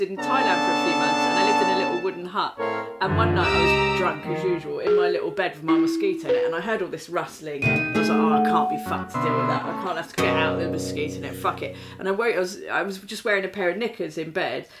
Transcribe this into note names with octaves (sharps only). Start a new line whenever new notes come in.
C#3 B3 C#4 D4 A4 A5
A2 A3 C4 A#4 C#5 F5
F#2 D3 E3 F3
C#2 G4 D#5 A#5 D6 E6
D#3 F3
G#4
E4
B4
D2 C3 D#3 D#7
D#4
A3 D#4 G#4
F#5
F#2 F#3 C#4
B2 D3 B3 C4 E5 C6
A3 C#4
F#2 B2 D#5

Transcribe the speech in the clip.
in Thailand for a few months and I lived in a little wooden hut and one night I was drunk as usual in my little bed with my mosquito net and I heard all this rustling and I was like oh I can't be fucked to deal with that. I can't have to get out of the mosquito net. Fuck it. And I woke I was I was just wearing a pair of knickers in bed